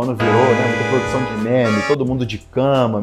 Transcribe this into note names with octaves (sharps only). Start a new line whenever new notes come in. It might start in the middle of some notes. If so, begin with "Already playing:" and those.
A2 G#3 A#3 D4 G#4 B4
C#4 G#4 D5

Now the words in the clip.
ano virou, né? Muita produção de meme, todo mundo de cama.